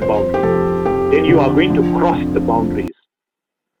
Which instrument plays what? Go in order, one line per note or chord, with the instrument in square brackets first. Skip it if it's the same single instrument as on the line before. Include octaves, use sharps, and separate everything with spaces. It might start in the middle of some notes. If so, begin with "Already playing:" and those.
[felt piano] F2 C5
G4
F3 A4
F2 G4
D3
F3
F2
F2